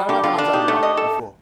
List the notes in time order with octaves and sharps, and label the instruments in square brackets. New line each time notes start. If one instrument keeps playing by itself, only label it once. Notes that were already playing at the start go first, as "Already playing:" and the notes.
Already playing: [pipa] G3
[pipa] D3 [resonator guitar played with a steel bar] G4
[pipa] D3 [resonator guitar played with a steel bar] F4
[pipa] D4
[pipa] D#4 [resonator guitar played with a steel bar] G4
[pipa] A3
D#5
A4